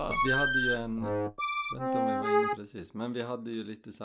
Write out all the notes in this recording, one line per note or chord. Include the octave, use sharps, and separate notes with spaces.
C#6
G6
G#2
D6
C4
G#4